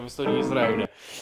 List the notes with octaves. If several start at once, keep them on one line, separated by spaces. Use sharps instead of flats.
C3 G3 G#3 D#4 A4
C3 D#3 A#3
C2 A3 A#3 E6 B6